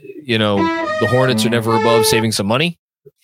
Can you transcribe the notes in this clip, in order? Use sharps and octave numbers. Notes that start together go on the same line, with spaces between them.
E4
D#5
A2
A4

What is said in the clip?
you know, the Hornets are never above saving some money,